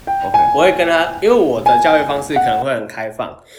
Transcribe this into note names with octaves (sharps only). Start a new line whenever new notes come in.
G5
G#5
G#5
F#5